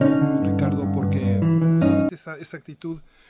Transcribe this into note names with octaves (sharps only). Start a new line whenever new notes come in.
D3 C#4 D#4
D3
G2
D3
G2
G2
G2
E3
E3
G2 C#4 D#4